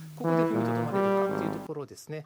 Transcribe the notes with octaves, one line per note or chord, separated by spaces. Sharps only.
E3
A#2
G3
G#1